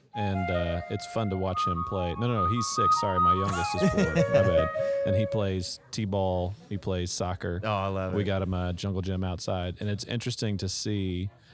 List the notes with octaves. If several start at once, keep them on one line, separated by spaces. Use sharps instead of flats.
G#5
F5
D#5
D#5
F5
C#6
D#6
C#6
G#5
C#6
D#6
C#6
D#6
A#5
D#6
C#6
F5
G#5
D#5
A#4
C#5
C#5
D#5
C#5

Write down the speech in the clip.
and uh, it's fun to watch him play. No, no, no, he's six. Sorry, my youngest is four. my bad. And he plays t-ball. He plays soccer. Oh, I love we it. We got him a jungle gym outside, and it's interesting to see